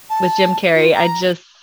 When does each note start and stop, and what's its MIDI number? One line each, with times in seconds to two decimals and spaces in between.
0.09 0.56 81
0.74 0.88 65
0.94 1.19 82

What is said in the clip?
With Jim Carrey, I just